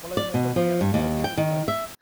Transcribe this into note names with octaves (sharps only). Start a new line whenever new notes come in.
D5
B2
F3
G2
D#2
G5
D#3
E5